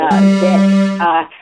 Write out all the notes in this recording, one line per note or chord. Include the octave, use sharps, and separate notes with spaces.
G3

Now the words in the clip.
uh, that uh,